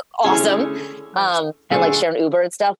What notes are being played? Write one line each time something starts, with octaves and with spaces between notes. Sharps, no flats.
D3 A3 C#4 E4 G#4
D3 A3 D4 G#4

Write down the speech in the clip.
awesome. Um, and like share an Uber and stuff.